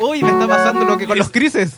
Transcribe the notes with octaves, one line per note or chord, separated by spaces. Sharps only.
F#3 A3 F#4
C#5 F#5
F#4